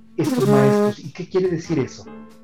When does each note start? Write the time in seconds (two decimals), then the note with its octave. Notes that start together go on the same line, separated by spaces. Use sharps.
0.25 D#4
0.30 C4
0.35 B3
0.41 G4
0.46 G#3